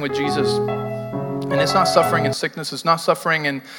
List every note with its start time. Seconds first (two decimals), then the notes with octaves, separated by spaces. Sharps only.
0.09 G#4
0.24 B2 G#3 F#4
0.39 G#4
0.68 E5
1.13 C#3 F#3
1.51 C#5
1.58 E5
1.70 E5
1.79 F#5
1.95 F#5
2.02 B2 G#3 E5